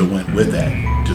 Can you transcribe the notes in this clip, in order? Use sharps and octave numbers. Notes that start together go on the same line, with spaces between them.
A1 E3 G#3
C4
G1 A2 C#3
F2 A#2
C#2 B5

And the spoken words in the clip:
have went with that to